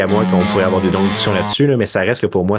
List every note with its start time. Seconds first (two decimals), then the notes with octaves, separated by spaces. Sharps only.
0.09 F#2
0.40 G#2
0.56 G#2
0.72 G2
0.93 G2
1.04 G#2
1.14 A2
1.24 G#2